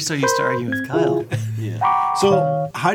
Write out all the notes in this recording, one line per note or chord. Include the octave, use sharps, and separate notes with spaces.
A#4 C5 B5 C6 G6
C4 G#6
C#3 E4 F4 G#4
A2
F#5 G5 A#5 B5 C#6 D6
D#3 C#5 F5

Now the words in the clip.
so used to arguing with Kyle. Yeah. So, how